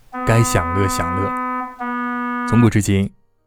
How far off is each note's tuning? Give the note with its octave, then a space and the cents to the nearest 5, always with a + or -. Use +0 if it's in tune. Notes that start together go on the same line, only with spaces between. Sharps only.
B3 +35
B3 -20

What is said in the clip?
该享乐享乐。从古至今，